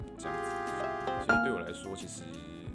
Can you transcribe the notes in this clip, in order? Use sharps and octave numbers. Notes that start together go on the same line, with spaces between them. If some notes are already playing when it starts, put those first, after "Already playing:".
F4 G4 G#4
D#5 E5
C4
A#3 F5 G#5 F6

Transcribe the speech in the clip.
这样子。所以对我来说，其实。